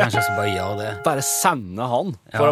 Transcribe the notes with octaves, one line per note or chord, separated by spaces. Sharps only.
G#4 F5